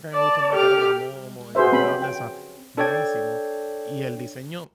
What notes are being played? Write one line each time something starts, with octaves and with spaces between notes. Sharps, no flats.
D5 A5
G4 A4 D6 F6
F#4 G#4 B4 C5 E5
C4 C#4 B5
G5
D4 A4 C#5 D5 G5 G#6